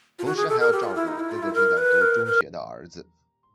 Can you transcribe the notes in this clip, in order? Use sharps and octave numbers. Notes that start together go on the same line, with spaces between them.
F4
F#4
G#4
A4
A#4
G4
F4
E4
D#4
E4
F4
E4
A#4
B4
A#4
A#4